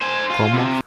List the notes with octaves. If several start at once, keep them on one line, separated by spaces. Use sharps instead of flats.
C5 G#5
F4
C3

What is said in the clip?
como